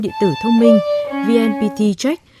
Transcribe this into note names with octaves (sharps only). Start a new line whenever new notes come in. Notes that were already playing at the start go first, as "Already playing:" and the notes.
A5
D5
C#4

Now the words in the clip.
điện tử thông minh VNPT Check